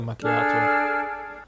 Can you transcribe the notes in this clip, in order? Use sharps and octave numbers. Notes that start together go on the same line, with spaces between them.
D4 G#4 A4 F6